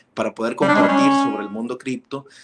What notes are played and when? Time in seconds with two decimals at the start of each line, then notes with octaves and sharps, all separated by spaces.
0.62 G3
0.69 D4
0.75 G#3
0.82 G3
0.89 C#4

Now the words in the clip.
para poder compartir sobre el mundo cripto